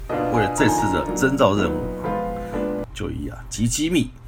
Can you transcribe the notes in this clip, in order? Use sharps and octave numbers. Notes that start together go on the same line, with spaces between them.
B2 A#3 D4 F4 D#5
G#5
D3 F3 A#3 D#4 A#5
G#5
A#5
F#3 A#3 D4
A#2 F#3 B3 D#4
F3 G#3 B3 F4 B5
A#2 G#3 B3 D4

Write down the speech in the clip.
为了这次的征召任务啊，就以啊极机密。